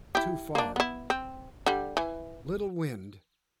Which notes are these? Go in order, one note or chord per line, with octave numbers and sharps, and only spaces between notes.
E4 G4
A#3 D4
B3 E4
C4
D3 G3
E3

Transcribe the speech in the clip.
too far. Little wind